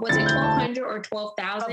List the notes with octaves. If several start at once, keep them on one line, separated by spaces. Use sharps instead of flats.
E1 D2 D3 C4 E4 A6
G6
A5